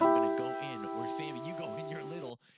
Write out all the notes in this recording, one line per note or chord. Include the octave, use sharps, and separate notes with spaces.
E4 G4